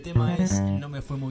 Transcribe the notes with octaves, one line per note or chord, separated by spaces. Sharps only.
A#2
F3
F#3
G2